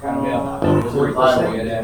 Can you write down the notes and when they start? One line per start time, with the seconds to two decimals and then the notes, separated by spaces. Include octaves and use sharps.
0.03 C#3
0.62 G1 A5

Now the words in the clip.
Four